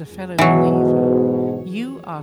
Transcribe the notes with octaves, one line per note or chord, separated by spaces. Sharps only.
G#2 B2 E3 F#3